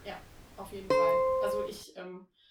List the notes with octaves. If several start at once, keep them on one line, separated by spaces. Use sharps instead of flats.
C5